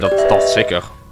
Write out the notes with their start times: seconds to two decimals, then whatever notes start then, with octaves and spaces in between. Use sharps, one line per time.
0.05 D5
0.12 G4
0.18 E5
0.25 B4
0.32 D#5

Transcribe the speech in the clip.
dat, dat zeker.